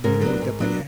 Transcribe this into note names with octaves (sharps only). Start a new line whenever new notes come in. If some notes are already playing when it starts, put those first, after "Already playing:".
G#2 A#4
F#3 B3 D4
G#2
F#3 B3 D4